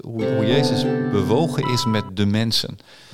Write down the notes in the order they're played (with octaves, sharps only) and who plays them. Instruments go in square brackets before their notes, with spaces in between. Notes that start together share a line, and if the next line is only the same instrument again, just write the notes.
[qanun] C3 C#6 [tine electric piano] A4
[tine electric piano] D3 B3 D4
[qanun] G4 A4
[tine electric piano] B5 E6